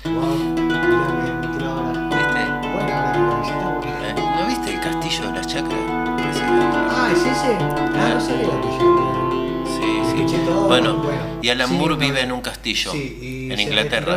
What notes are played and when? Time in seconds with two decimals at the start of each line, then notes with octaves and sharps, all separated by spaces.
0.05 E3 E4
0.22 E3
0.40 B3
0.57 B3 E4
0.70 E3 B4
0.83 F4
0.92 E3
1.08 B3
1.26 B3
1.43 E3
1.59 E3
1.77 B3
1.94 B3
2.11 D3 B4
2.29 B3
2.46 D3
2.63 G#3 A4
2.80 D3
2.88 G#4
2.97 B3
3.13 D3 F4
3.31 G#3
3.48 D3
3.66 B3
3.82 D3
3.99 G#3
4.16 E3 G#4
4.34 E3
4.50 B3
4.68 B3 G#4
4.85 E3
5.02 E3
5.19 B3
5.36 B3
5.54 E3
5.71 E3 A4
5.88 B3
6.06 B3
6.18 D3 G#4 A4
6.36 B3 G#4
6.48 F4
6.57 D3 E4
6.73 G#3 D4
6.90 D3 E4
7.08 B3 F4
7.25 D3 G#4
7.43 G#3
7.60 D3
7.77 B3 E4
7.94 D3
8.12 G#3
8.28 C3
8.45 A3
8.62 C3
8.80 E3 F4
8.97 C3
9.14 A3
9.31 C3
9.48 E3
9.66 C3
9.82 A3 E4
9.99 C3
10.17 E3
10.33 E3 E4
10.50 E3
10.69 A3
10.85 A3
11.03 E3
11.19 E3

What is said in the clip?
Wow. Mirá, me, me ahora. ¿Viste? Bueno, habrá que ir a visitarlo. Eh, ¿No viste el castillo de las chacras que se ve desde la Ah, ¿es ese? Ah, no sabía el apellido del dueño. Sí, Y sí. escuché todo, bueno, bueno. y Alan Sí, Moore no, vive en un castillo Sí, y en se Inglaterra.